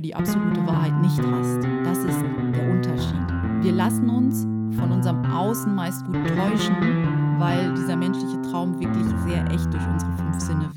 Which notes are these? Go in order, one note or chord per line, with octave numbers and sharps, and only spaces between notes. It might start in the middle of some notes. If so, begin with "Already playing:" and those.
F3
G#3
F3
D3
B2
C3
D3
C3
B2
B2
E2
F2
F2
A2
B2
C3
D3
E3
F3
G#3
F3
E3
D3
C3
A2
F2
E2
F2
F2
F2